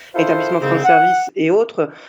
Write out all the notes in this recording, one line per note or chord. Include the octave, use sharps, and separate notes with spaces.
D#3 E4 F4 A4 C5
C2 G#2 C#3 C4
F#5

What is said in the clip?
établissements France Service et autres,